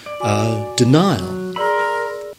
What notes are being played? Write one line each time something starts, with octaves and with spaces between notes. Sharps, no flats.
D5
F#4 G#5 D6
F#3
G#4 A#4 D5 B5 C6 E6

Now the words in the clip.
uh, denial.